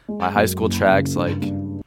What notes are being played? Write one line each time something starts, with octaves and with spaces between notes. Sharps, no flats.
G#3
F#2
F#1
C#3
G2
G2